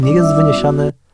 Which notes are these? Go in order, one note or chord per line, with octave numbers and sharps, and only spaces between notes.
G3 C#4 E4 D5 D6
E5 E6
D5 D6
B3 F#4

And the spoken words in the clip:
nie jest wyniesiony